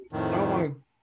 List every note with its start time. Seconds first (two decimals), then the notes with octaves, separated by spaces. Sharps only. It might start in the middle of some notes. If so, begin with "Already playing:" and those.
0.13 F2 A2 D#3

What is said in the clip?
I don't want to